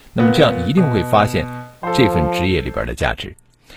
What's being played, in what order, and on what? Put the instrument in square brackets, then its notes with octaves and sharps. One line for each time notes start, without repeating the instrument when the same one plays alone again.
[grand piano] A#2 B3
B2
[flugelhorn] F3 [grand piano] A4 C5